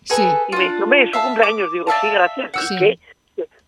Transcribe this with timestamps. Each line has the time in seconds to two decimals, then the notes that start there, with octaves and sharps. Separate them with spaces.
0.10 G#4 A4 B4 G#5
0.52 D4 F4
1.13 E5 F5 A5
1.43 D6
1.87 D5 E5 F5 A5
2.54 F#5 E6 G6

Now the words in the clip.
Sí. Y me dice, hombre, es su cumpleaños. Digo, sí, gracias. ¿Y Sí.